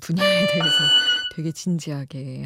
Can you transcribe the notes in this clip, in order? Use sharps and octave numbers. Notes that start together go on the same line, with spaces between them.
D5
F#6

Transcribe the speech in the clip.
분야에 대해서 되게 진지하게